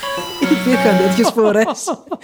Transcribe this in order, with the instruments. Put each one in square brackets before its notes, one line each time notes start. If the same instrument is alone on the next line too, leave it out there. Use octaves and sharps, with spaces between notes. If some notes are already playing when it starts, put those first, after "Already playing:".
[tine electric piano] C#5 [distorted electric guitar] B5
[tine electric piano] F3 [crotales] E7
[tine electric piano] F#3 [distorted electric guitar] E4 C#5 [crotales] F6 C#7
[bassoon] C#4 [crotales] G6 C#7 D7